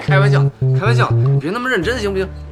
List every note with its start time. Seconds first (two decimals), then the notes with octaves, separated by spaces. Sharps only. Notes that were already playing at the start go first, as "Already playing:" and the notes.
0.08 D3
0.13 C#3
0.62 C3
0.86 B2
1.10 A#2
1.24 C3
1.27 C#3